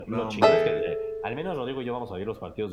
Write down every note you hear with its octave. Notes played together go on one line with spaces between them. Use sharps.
G#4 A4 E5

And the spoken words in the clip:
lo chingón es que eh, al menos Rodrigo y yo vamos a ver los partidos